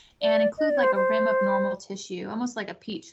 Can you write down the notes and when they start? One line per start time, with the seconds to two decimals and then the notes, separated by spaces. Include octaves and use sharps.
0.22 D5
0.58 D#5
0.70 D5
0.77 C#5
0.83 C5
0.96 C5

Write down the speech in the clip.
and include like a rim of normal tissue, almost like a peach.